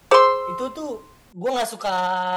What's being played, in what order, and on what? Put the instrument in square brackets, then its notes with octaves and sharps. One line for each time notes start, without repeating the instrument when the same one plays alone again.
[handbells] G#4 C5 D6 [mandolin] C6 E6